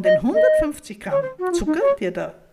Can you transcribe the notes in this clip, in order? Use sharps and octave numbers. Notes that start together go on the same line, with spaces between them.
D#5
D#5
C#5
C5
F#4
F4
D#4
C#5